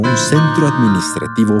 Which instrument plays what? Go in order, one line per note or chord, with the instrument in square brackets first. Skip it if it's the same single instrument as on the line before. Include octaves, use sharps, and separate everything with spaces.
[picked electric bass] A#2 D3 F3 [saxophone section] E4 C5 [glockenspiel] C6 F#6 A6
[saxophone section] D#4 [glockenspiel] C6 D6 G6
[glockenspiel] F6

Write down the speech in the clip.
un centro administrativo